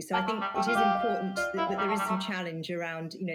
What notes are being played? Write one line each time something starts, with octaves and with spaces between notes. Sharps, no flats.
A#3 A5
A3
G3
A3 G5
F4
G4 F5
F5
F4 D5
E4 F5
G5
G3 A#5
A3
A5
G3
A3 A#5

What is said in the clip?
So I think it is important that, that, there is some challenge around, you know,